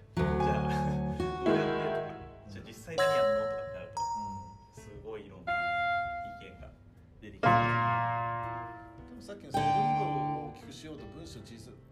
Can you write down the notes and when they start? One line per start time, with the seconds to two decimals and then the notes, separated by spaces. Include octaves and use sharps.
0.17 D2 F#3
0.40 G#5
1.20 F#4
1.46 D#3 G#3 E4
2.98 C#5 F#5 C6 E6 G#6 A#6
3.97 A#5
5.47 F5
7.43 A#2 A#3
9.54 D3 G5